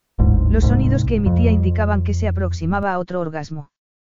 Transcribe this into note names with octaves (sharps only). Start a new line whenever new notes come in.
D1 G1 G#2
C2 G#2
F2